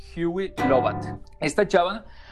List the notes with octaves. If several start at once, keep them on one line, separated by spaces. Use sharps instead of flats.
D2 G#2 D3 F3 B4 F#5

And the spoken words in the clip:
Huey Lovat. Esta chava